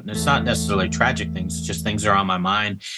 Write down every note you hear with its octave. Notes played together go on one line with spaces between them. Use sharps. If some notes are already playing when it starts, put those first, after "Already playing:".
E2 A3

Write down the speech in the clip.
And it's not necessarily tragic things, it's just things are on my mind.